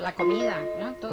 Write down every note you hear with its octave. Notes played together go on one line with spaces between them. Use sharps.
F4
A4
D#5
D#5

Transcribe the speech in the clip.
La comida, ¿no? Todo.